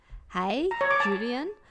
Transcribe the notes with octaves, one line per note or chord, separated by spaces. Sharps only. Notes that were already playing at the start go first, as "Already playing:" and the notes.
A#5
C#5
D6
A5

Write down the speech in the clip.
Hij, Julian,